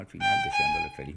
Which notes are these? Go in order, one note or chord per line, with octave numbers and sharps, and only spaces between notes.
G5
G#5